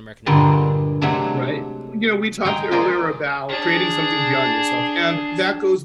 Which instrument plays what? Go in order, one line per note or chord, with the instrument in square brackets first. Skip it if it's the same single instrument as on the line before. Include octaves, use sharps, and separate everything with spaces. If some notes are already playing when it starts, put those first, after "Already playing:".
[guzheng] G2 A#2 D3 G3 G#3
C3 F#3 G#3 A3 D4 A4
G#3 G5 A#5
F4 G#4 A#4 C5 D5 D#5
[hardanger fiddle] D4 G#4